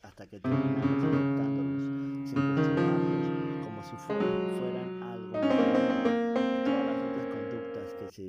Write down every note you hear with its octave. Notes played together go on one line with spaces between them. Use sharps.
C3
C#3
C#3
D#3
C#3
C#3
D#3
F3
G#3
F#3
D#4
C#4
C4
A#3
C4
C4
A#3
C4
C#4